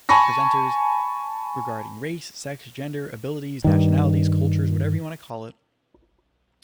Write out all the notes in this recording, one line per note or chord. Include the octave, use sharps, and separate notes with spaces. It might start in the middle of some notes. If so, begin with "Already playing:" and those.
G#5 A5 B5 C#6 A#6
G2 D#3